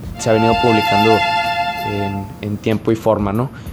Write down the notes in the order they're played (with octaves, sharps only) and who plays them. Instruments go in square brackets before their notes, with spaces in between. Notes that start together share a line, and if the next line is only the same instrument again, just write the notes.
[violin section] F5 A5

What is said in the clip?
se ha venido publicando en, tiempo y forma, ¿no?